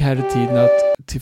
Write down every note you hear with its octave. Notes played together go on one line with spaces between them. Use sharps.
G4
D5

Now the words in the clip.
här i tiden att till